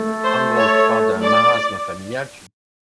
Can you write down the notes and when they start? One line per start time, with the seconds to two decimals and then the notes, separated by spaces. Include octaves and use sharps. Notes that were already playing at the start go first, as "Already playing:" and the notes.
Already playing: A3
0.24 C5
0.57 C#5
1.23 D5